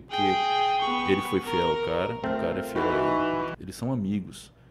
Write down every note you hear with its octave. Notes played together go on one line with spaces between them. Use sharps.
G#4 G5
B3 C#6
A#4
A3 C4 F4 A#4 F5
E3 D#4 F#4 B4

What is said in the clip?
Porque ele foi fiel ao cara, o cara é fiel a ele. Eles são amigos.